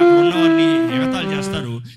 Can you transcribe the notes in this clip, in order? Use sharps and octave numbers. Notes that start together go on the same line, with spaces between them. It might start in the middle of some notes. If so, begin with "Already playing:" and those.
Already playing: F4
E4
C4
G3